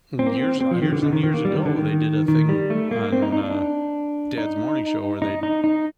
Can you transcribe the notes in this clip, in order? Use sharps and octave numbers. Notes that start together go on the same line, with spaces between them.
C4
A#3
C4
C4
F3
D#3
D3
D3
D#3
D#3
A#3
G3
D#3
D3
D#3
D#3
G3
A3
A#3
C4
D#4
D#4
D4
D#4
D#4
D#4
D#4